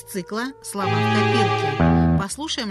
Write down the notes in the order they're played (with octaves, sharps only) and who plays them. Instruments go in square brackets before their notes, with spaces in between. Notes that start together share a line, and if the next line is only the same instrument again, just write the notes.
[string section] A2 G4 G#4
[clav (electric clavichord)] E2